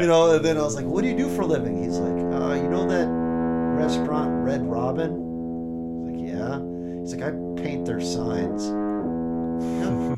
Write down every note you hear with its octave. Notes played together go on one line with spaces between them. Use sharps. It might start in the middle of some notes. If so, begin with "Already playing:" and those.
A2
F2
F2
E2
E2
F2
E2
F2
G#2
E2